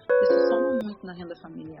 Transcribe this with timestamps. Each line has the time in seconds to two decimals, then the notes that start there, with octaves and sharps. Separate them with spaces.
0.10 B4 C#5
0.30 C#4 F4 G#4 C5
0.50 C5